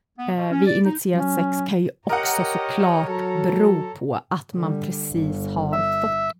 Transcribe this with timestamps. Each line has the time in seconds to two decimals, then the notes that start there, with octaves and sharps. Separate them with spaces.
0.18 B3
0.37 B2
0.51 C#4
0.66 D5
0.85 D#4
1.14 F#3 C#4
2.09 G4 A#4 C#5 D#5 F#5 A#5
3.07 F#3 A4
4.53 D3 G3
5.12 G1
5.73 E5